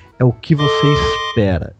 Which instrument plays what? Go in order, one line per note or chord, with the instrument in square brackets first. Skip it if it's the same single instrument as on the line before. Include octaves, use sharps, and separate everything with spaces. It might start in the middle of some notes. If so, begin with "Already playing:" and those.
[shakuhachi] A4 [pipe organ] D#5 C6 D6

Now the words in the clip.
é o que você espera.